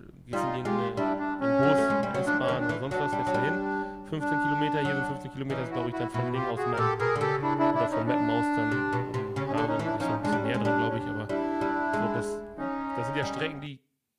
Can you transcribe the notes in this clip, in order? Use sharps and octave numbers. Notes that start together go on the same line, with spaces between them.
G3 D#4 F4
G#3 F4 G4
G3 D4 E4
D4
C#4
F#3
A3
G#3
G3
F#3
F3 D4
C#4
D#3
D4
E3
F#3 D4
G3
F#3
G3
D4
F#3
E3 C#4 D#4
E4 F#4
E4 F#4
B2 E4 F#4
F4 G4
F#4 G#4
A#4
A#2 G4 A4
B2 G#4 A#4
D3
C#3 G4 A4
D4 E4
D4 E4
D4 E4
C#4 D#4
D4
C3
B2
C3
C#3 C#4
C#4
D4
D3
C#4 D#4
E3
D4 E4
F3 C#4 D#4
G#3 D4
G3
C#4
G#3
G3 D4
C#4
D4
G3 D4 E4
G3
G#3
C#4 D#4
G3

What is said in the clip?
gehst du in irgendeine, in Bus, eine S-Bahn oder sonst was, fährst dahin. 15 Kilometer, hier sind 15 Kilometer, ist, glaube ich, dann von Ling aus Meppen. Oder von Meppen aus dann oben Haaren, ist noch ein bisschen näher dran, glaube ich, aber so, das, das sind ja Strecken, die